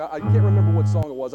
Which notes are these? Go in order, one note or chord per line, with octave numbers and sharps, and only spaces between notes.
G#2